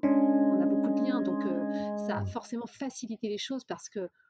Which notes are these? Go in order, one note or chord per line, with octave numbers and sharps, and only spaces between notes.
G#3 C#4 D4